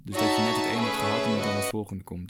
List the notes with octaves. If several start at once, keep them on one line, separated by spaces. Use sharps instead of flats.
D#4 F#4 C#5 E5 A5
A3 C#4 G#4 B4 E5
F#4 B4 D#5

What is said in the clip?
Dus dat je net het een hebt gehad en dat dan het volgende komt.